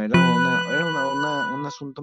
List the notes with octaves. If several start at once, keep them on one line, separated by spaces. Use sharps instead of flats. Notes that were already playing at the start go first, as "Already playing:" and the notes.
F3 B4 F#6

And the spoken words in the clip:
era una, era una, una- un asunto